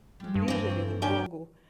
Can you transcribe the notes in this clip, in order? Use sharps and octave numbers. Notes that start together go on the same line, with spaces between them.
G3 G#3
G2
E3 F3 C4 F5
C#3 A4 C#5
D3 A3 C#4 D#4 G5